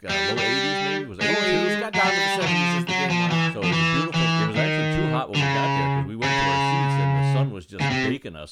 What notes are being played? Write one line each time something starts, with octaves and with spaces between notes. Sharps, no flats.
G3
G3
G#3
F#3
G3
F#3
F3
F#3
F3
E3
F3
E3
E3
D#3
D3
C#3
C#3
C#3
C3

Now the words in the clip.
like uh, low eighties maybe. It was Low 80s got down to the 70s as the game went on. So it was a beautiful. It was actually too hot when we got there because we went to our seats and the sun was just baking us.